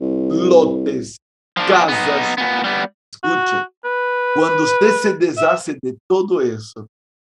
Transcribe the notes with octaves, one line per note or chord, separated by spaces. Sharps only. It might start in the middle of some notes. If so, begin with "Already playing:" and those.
C2
F3 D4
B3 D#4
A#2 B3
G3 B3
F#4
B4
E5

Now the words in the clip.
lotes, casas. Escute, quando você se deshace de todo isso